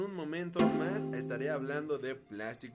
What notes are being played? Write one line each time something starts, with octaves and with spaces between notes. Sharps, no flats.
D#3 A3 C4 F4 G4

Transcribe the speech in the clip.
un momento más estaré hablando de Plastic